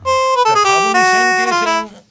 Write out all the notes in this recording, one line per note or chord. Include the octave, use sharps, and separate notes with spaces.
C5
B4
A4
G#4
G4
F#4
F#4
F4
E4